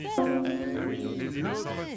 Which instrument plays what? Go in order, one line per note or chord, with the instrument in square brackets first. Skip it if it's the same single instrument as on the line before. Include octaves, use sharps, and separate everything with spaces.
[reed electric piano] C4 C#4 F4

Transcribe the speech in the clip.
Finistère. Eh oui, oui.